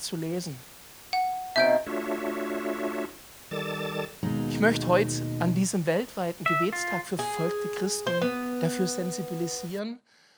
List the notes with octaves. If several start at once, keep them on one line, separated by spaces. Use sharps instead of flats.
F#5
B2 D#3 C4 E5 G6 D7
A3 D4 F4 F#4 C#5 E5
D#3 G3 A4 A5 D6 A6
D#2 B2 G#3 D#4
E5
F4
G#4
C5
B3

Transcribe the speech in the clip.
zu lesen. Ich möchte heute an diesem weltweiten Gebetstag für verfolgte Christen dafür sensibilisieren